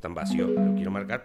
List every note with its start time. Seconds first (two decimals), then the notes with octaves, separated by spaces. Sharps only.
0.21 G3
0.30 B3
0.39 B4
0.48 G#4
0.57 G3